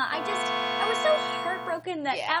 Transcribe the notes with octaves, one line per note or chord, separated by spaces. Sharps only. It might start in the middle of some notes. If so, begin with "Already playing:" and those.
A3 B3 F4 C#6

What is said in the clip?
I just, I was so heartbroken that Yeah.